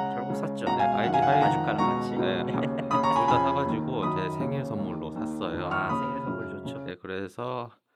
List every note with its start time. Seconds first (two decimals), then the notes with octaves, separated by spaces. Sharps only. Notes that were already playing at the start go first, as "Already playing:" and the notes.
Already playing: C#2 C#3 F#5 A#5
0.29 C#2 C#3
0.66 B2 F#5 A#5
0.70 C#2
0.79 F5 G#5
0.92 F5
1.04 F#2 D#3 F#5
1.13 F5 G#5
1.22 F#5
1.32 F5 G#5
1.41 F2 D#3 F#5 A#5
1.78 C#2 B2 A#5 C#6
2.16 C#2 B2
2.53 D#2 C#3
2.90 D#2 C#3 B5 D#6
3.03 A#5 C#6
3.16 G#5 B5
3.28 F2 C#3 G#5 B5
3.65 D#2 D#3
4.03 F#2 D#3 B5 D#6
4.40 D#2 C#3
4.78 D#2 D#3
5.16 D#2 D#3
5.52 F2 D#3
5.70 C#6 F6
5.89 D#2 C#3 B5 D#6
6.27 F#2 C#3
6.65 C#3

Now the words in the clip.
결국 샀죠. 네, IG 어, 하이뉴 바주카랑 같이. 네, 둘다 사가지고 제 생일 선물로 샀어요. 아 생일 선물 좋죠. 네, 그래서